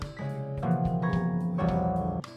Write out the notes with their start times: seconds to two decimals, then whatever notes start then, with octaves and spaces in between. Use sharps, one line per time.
0.17 C#3 G#3 B6
0.62 B2 E3 F3 G#3 A#3
1.02 B4 A#5 C#6 G#6
1.58 A#1 E2 G3 F#4 C#5 C#6